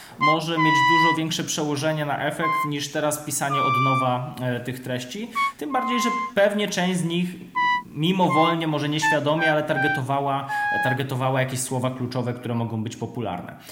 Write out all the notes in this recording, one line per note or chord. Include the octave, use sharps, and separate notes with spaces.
C6
B5
C6
D6
C#6
C6
B5
C6
A5
G5
G5
G#5